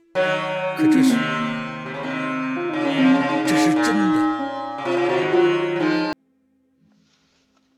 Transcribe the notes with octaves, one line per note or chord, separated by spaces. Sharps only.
D#3 F#3 C#5
D#4
C4
C3 D#3 A#3
C3
C#3
C3 D#3 C4
F4
C#3 D#4
D#3 C#4
C#3 F3 C4
C#4
C#3
D#4
C#3 D#4
A#2
A#2
C#4
C#3
C3 F4
C#3
C3 D#3 F#4
G#2
D#3 F#3 F4
F#3
F3 G#3 D#4